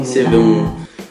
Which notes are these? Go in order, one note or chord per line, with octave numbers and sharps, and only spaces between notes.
C3 E3 G5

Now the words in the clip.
e você vê um,